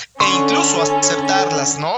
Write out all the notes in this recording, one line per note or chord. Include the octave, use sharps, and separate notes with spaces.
D3 C#4 A4 C6 C#6